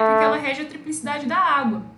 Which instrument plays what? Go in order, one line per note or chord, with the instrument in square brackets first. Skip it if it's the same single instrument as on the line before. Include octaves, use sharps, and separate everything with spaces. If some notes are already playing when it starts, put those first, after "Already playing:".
Already playing: [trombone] A3